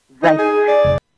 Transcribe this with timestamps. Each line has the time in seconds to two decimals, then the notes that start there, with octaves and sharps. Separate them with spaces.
0.23 D#4
0.38 G#4
0.68 D5
0.84 F1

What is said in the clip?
rate.